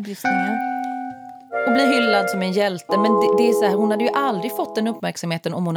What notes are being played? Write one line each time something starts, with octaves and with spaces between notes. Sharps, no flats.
C4 F#5 G5
C3 A#4 D5 F5
E3 G#3 C6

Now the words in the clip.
Bristningar. Och blir hyllad som en hjälte. Men det, det, är så här, hon hade ju aldrig fått den uppmärksamheten om hon